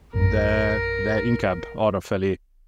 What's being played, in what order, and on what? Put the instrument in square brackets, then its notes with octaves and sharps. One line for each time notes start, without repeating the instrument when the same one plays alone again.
[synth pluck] A#1 F#2 [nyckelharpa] A#4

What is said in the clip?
de, de inkább arra felé